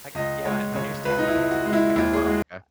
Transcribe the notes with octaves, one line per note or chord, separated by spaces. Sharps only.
C#2 D#5
G#3 C#5
C#3 C#5
C#2 B4
D#4
E4
C#2
F#4
G#3
E4
D#2 E4
G#4
G#3 F#4